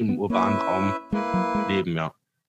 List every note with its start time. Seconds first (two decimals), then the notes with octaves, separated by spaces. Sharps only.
0.09 B3
0.30 A#3 C#4 E4 B4 E5
1.12 G#3 A#3 E4 B4
1.34 F#3
1.55 G#3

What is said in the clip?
im urbanen Raum leben, ja.